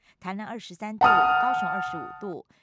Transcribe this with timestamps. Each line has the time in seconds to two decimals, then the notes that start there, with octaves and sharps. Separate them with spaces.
1.01 F#5 A5 D#6 F6